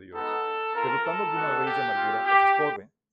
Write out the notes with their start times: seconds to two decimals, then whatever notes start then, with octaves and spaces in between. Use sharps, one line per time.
0.13 G#3 B3 D#4 F#4 A4
0.74 C4 F4 A#4
1.04 A4
1.34 G#3 B3 D4 F#4
1.64 G4
1.94 C4 F4
2.24 G4